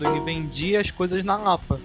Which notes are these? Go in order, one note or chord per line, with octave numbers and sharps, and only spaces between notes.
E4 F#4 A#4